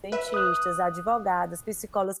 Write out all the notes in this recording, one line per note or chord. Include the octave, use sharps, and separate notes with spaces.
B4 E5
D#6 F#6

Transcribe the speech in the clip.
dentistas, advogadas, psicólogas